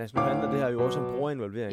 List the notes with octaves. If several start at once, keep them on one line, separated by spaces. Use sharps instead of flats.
D2 A2 C#5 F5 D6
B2 F#3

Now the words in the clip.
altså, nu handler det her jo også om brugerinvolvering,